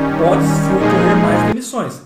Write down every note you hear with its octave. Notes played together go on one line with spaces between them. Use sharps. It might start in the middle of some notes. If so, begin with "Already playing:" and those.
Already playing: D#3 G3 C#4
A#2 F3 G#3 D#4 G#4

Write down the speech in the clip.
pode se ocorrer mais demissões.